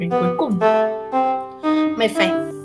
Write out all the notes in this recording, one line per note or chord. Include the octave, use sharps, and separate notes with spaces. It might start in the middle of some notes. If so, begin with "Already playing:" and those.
B3
A3
C4
D#4
E4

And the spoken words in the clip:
đến cuối cùng. Mày phải